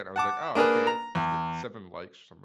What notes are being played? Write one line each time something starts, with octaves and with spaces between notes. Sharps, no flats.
F#5 A5 D6
A#3 D4 G#4 A#4 B4
A#5
E2